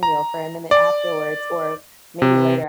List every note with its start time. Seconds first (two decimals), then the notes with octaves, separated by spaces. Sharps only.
0.03 A#5
0.71 D5
2.22 C3